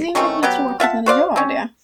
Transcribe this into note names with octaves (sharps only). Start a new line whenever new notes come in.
D#3 A3 C4 C#4
F#3 B3 G4
F4 E5 F#5 A5
F#4 C5 D5 F5
C4 C#4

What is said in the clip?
så himla, himla tråkigt när det gör det.